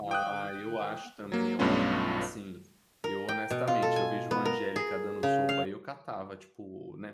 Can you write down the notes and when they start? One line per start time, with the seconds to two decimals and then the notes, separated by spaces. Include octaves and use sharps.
0.11 G5 D#6 F#6
1.32 F#3 A#3
1.59 B1 G2 A3 B3 C#4 F4
3.04 A#4
3.29 G5
3.50 B2
3.68 F4
3.82 A4
3.96 G#5
4.31 B3
4.45 A#4
4.76 G#4
5.23 C#3
5.49 F5